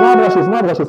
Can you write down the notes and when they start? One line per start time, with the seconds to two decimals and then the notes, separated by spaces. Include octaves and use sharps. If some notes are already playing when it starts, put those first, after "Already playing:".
Already playing: F#4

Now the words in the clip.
ما أبغى أشوف ما أبغى أشوف.